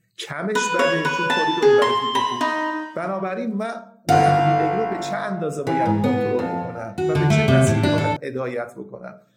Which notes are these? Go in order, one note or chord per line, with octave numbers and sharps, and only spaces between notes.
B4
C#5
B4
A5
G#4
C6
B5
D#4
G1 F4 F5 F#5
E3
G#2
B3
F2
F#4
D3
A3
C3
A2
D4
A4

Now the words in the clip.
کمش بده چون تولید رو می‌بره تو رکود. بنابراین من نقدینگی رو به چه اندازه باید کنترل بکنم و به چه مسیری باید هدایت بکنم؟